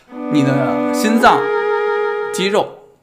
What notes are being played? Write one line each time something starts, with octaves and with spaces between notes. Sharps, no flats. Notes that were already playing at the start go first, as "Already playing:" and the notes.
B3 D4
G#4 A#4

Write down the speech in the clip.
你的心脏肌肉、